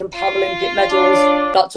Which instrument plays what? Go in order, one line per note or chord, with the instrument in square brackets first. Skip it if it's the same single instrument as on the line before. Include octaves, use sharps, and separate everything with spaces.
[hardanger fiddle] F4
[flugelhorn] D4 [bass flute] C#5 [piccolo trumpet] D6